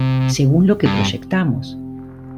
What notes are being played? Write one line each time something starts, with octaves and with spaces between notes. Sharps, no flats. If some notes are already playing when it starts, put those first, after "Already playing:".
Already playing: C3
G2